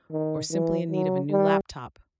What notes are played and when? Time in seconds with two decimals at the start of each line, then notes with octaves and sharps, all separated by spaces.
0.12 D#3
0.51 E3
0.91 F#3
1.31 G3